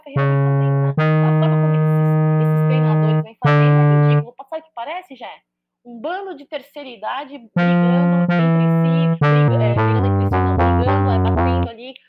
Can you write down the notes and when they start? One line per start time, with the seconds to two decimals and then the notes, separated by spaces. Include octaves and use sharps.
0.16 C#3
0.97 D#3
3.45 D3
7.56 F3
8.28 F3
8.39 E3
9.21 D3
9.48 A#2
9.76 A2
9.99 F#2
10.03 G2
10.31 F#2
10.57 F2
10.86 G2
11.13 F#2
11.35 E2
11.40 F2